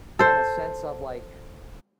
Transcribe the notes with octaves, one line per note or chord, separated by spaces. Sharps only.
A4 C5